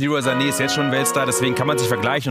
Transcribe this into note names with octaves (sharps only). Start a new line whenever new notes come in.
F3 G#3 C#4 B4 D#5
D#5 F#5
F3 B3 A#4 C#5
F#4 A#4
F#3 B3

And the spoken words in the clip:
Leroy Sané ist jetzt schon Weltstar, deswegen kann man sich vergleichen.